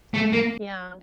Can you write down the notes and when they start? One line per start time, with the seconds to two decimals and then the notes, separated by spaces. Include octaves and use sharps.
0.14 A3
0.33 A#3